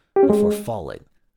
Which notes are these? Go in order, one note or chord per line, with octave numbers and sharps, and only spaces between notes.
G4
C#4
G#3